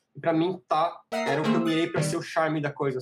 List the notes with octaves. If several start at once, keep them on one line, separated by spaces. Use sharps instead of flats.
A#3 E5 F#5 A#5 D#6 C7
F#4 A#4 G#5
D#3 A3 A#3 G#4 C5 E6
D#6 F#6 A6
B2 D#3 G3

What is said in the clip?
E pra mim tá era o que eu mirei para ser o charme da coisa,